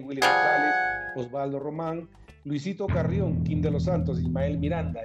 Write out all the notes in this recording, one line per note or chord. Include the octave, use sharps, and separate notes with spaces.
F3 G3 G#4 F#5 G#6
E1 F2 A2